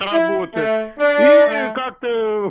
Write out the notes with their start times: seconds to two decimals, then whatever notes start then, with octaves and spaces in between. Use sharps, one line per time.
0.12 E4
0.54 A3
0.98 D4
1.47 A3